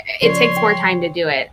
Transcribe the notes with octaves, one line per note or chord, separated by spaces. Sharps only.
C#3 F3 C#4 C#5 D5 C6
G5